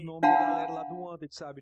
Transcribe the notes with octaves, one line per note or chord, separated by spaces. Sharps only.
D4 F5 F#5 A5 B5